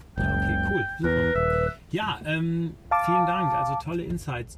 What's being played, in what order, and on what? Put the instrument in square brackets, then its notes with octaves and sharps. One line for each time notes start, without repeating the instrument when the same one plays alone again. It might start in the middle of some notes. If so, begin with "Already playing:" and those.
[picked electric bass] F#1 C#2 [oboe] G5
[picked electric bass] E2 [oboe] A#4 [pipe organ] B4
[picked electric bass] D#1 [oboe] E5
[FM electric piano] F5 A5 D6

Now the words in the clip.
Ja, okay, cool, super. Ja, ähm, Vielen Dank, also tolle Insights.